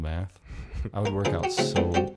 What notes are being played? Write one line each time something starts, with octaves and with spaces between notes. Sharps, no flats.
A#3 A#4
D3 F3 A#3 D4 G#4
F#4 G4
A2 C#3 F#3 A3 C4 E4
E3 G#3 A3 B3 C4 D4
G3 C4 F#4 G4